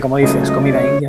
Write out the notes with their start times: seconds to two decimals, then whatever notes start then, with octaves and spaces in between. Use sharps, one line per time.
0.22 C#2 C#3 F#3 A3 D#5
0.48 D#5
0.60 D5
0.72 C#5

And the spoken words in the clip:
como dices, comida india